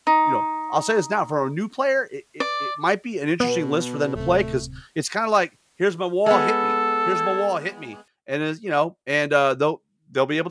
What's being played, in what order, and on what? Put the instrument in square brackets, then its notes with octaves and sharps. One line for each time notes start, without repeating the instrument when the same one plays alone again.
[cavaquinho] D#4
D5
[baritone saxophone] B2 [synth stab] B3
[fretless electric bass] D1 C3 [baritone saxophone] A3
[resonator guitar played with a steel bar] G#3 B3 [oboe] A4